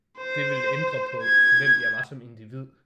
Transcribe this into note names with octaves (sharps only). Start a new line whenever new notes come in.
C5
G#6